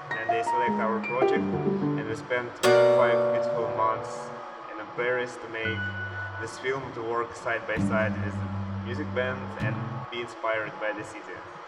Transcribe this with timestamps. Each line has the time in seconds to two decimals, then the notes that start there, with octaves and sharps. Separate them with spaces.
0.11 A#6
0.29 F5
0.46 A#5
0.67 G#3
1.04 D7
1.22 G4
1.35 G2
1.53 D2
1.66 G3
1.81 D3
2.63 B2 A#3 D5 F#5
5.65 G2 F#6
7.76 G#1 G2
9.60 A2 C3